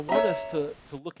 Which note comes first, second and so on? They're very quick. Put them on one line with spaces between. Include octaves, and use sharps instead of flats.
A#5 E5 C#5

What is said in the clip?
want us to, to look